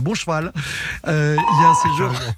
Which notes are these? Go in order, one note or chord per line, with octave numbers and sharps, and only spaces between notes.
A#5
C6
B5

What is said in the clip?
bon cheval, euh, il y a un séjour,